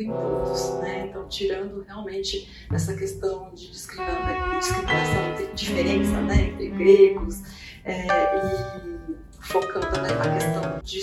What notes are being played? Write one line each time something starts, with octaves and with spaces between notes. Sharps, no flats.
C3 E3 F#3
G2 D3 E3
F#4
D#3 B3 A4 D#5 E6 B6 G7
E2 G#3 C#4
G3
D5 G5
D#5
D#5
E4
C#3
A#2
D#3
E3
C#3